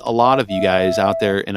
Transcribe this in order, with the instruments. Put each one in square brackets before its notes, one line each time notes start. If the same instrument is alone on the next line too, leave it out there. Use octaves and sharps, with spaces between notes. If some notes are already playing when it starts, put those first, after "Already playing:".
[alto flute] E5
E5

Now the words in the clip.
a lot of you guys out there in